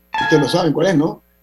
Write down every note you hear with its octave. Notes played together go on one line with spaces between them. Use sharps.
A4 F5 G#5 A5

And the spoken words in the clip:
Ustedes lo saben cuál es, ¿no?